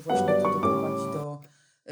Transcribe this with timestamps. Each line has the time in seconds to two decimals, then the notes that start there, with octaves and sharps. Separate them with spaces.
0.10 G2 F#3 B3 F#5
0.28 D5
0.45 C#6
0.63 A2 G3 C#4 D6